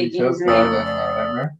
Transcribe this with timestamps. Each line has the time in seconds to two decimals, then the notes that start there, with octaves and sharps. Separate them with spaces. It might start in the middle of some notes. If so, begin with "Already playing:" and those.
0.48 F2 C#3 A#3 D#6 E6 A6
0.85 D5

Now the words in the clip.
He feels good and whatever.